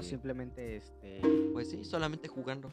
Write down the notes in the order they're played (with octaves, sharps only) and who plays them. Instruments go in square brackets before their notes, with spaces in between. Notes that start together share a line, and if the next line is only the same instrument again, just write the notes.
[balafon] C#4 D#4 E4 A#4